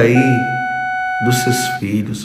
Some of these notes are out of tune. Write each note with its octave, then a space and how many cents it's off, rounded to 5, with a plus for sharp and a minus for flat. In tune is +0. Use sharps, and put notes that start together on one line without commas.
F#5 +10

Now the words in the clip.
aí dos seus filhos,